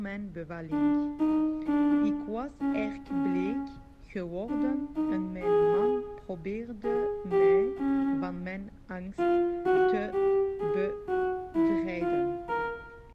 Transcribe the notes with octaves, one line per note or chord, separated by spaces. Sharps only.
D4
D#4
D4
C#4
C#4
D4
D#4
G#4
G#4
G4
C#4
F4
F#4
G4
G#4
F#4
E4
F4
A#4